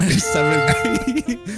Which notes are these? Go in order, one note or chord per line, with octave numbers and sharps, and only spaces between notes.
A4 F5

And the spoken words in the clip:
el Cyber Day